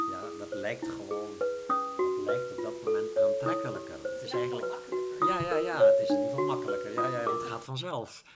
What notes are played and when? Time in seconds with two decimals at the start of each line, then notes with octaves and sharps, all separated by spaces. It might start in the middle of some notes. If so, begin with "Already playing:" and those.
Already playing: E4 D#6
0.23 G#4
0.52 C5
0.82 E4
1.11 G#4
1.41 B4
1.69 C#4 D#6
1.99 F#4
2.29 B4
2.58 F4
2.87 A4
3.16 C#5
3.46 E4 D#6
3.75 G4
4.05 C5
4.34 F#4
4.63 B4
4.92 F#4
5.22 F4 D#6
5.51 A#4
5.80 C#5
6.10 D4
6.38 F#4
6.68 B4
6.97 F4 D#6
7.27 A#4 D6